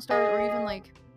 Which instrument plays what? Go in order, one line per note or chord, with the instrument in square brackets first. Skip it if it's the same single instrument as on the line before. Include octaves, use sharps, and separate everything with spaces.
[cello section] G#4 [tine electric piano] D#5 G#5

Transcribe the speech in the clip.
stars or even like